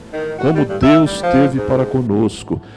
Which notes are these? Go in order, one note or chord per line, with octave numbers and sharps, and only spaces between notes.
D#3
F#4
G3
G2
E5
G3
F3
G#2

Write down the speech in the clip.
como Deus teve para conosco,